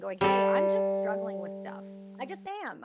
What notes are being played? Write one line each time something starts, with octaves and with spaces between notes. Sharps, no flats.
G3 A4